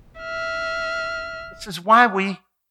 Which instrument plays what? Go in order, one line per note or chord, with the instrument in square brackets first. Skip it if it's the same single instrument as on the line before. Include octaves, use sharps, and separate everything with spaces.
[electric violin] E5 F6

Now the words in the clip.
This is why we